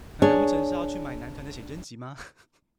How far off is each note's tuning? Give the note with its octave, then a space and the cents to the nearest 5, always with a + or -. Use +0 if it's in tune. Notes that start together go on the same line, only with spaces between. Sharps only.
D4 +0 G#4 +0 C#5 +0